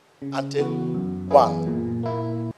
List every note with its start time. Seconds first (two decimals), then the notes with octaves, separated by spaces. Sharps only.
0.22 C#3
0.58 E3 B3 F#4
0.94 F#2
1.30 E3 B3 E4 G#4
1.67 A#2
2.03 A#3 E4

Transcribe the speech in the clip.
and take one